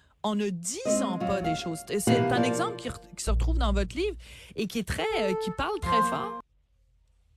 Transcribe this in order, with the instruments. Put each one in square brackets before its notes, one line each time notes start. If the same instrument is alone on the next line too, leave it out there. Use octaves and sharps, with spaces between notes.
[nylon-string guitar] G#3 C4 D#5
F#3 F4
F5
B2 E3 A#3 G4 F5 F#5
F3 F4 A#4 D5
[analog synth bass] A#1
[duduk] A4
[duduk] F3 [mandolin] F4 C5
[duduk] A#3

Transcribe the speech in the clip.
en ne disant pas des choses. C'est un exemple qui, qui se retrouve dans votre livre et qui est très, euh, qui parle très fort.